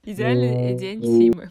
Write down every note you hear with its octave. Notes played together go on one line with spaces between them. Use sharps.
B2
A#2